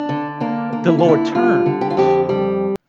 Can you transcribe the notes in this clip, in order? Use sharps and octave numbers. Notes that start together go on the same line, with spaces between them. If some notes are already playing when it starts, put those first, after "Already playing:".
Already playing: D4
D3
A#3 D4
A#3
E4
D3 F4
E4
G3 F4
D3
G4
F4
F2 G4
G3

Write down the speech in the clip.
the Lord turned